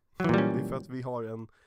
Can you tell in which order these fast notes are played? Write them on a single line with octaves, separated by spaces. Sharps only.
F#3 E3 A#2 G3 C#4